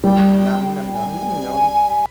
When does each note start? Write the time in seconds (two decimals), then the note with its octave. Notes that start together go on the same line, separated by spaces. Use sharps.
0.04 G3 G5
0.94 G#5